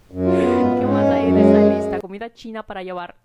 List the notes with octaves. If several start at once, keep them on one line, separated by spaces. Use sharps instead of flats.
F#2
F4
B3
G#2
G#2
C#4
F#2
F#2
G#3